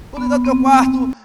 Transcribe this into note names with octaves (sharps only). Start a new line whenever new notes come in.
B3
C4
C4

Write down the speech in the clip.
Quando entrar no teu quarto,